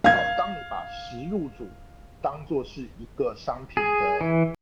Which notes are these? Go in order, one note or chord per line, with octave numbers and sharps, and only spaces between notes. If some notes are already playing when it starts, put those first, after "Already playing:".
F5 G#6
G#4
E3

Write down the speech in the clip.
好，当你把十入组当做是一个商品的